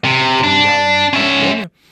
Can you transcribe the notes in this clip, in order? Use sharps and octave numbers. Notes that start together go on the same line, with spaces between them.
C3
D4
C#4 E5